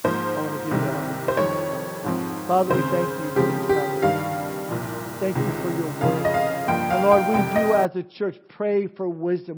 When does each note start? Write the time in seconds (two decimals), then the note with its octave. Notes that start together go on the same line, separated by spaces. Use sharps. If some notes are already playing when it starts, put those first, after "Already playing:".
0.04 G#2 F3 A#3 C5
0.71 C2 C3 D#3 G3
1.28 C5
1.37 F2 D#3 G3 C#5
2.04 G#2 F3 C4
2.70 D#2 C#3 G#3 C4 C5
3.36 C#2 C#3 F3 G#3 C4 G4
3.69 G4
4.02 G2 D#3 G3 F5
4.69 C2 A#2 F3
5.35 C#2 C3 D#3 G#3
6.01 F2 C#3 F3 F5
6.25 D#5
6.34 F5
6.68 G2 F3 A#3 G5
6.90 F5
7.11 G5
7.34 F2 C3 G3 G5
7.56 D#5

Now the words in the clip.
I want to give you that opportunity. Let's pray. Father, we thank you for this time together, Lord. Thank you for your word. And Lord, we do as a church pray for wisdom.